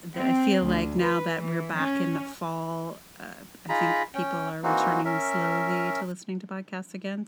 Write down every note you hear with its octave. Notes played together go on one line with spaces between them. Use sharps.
C4
D2
B4
E3
C#4
D#4 F4 G#4 A#5 B5
C#4 G5
E3 A#3 C4 D#4 F#4
C#4 A#4 E5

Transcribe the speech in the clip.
I feel like now that we're back in the fall, uh, I think people are returning slowly to listening to podcasts again.